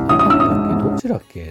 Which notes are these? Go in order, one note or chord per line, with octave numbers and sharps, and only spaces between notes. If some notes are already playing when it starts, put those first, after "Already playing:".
Already playing: C2
A1 D#6
D#6
A1 E6
D#6
G#2
G#2